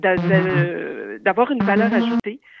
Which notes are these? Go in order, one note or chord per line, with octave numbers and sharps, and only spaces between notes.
F3
E3
D3
G3
G#3
A#3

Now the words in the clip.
d'avoir une valeur ajoutée,